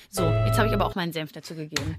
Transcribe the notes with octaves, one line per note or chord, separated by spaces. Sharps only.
F1 A2 G#4 E5